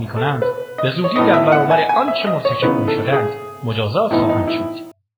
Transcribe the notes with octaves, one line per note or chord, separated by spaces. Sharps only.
A4
B4
D#5
C#5
A2 E3 B3 D#4 D#5
E5
F#5
G#5
G#5
E5
D#5
C#5
C#3 E3 B3 D#4 B4
A4
G#4
A2 E3 B3 D#4 E4
D#4
E4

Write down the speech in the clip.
می‌کنند به زودی در برابر آنچه مرتکب می شدند مجازات خواهند شد.